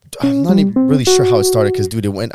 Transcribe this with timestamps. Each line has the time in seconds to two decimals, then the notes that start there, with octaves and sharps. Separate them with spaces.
0.23 C#4
0.49 G3
0.76 C4
1.07 F#4